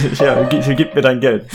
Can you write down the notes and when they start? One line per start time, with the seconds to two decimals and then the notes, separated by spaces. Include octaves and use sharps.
0.20 D5
0.28 G5
0.36 D5
0.45 D#5